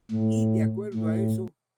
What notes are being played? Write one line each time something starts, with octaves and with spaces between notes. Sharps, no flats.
A2
A2